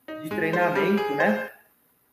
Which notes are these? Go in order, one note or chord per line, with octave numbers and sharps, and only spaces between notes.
D#4
G#3
C5
G3
G#4
C5